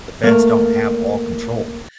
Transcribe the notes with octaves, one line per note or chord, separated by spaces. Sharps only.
A3 A#3